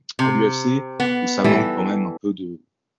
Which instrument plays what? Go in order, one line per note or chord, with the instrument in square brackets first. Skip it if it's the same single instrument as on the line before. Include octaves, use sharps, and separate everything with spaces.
[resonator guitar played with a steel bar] C3
B3
[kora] E3 G3 A4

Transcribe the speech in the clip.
à l'UFC où ça manque quand même un peu de,